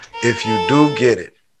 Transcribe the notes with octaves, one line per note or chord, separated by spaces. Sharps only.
A#4
A4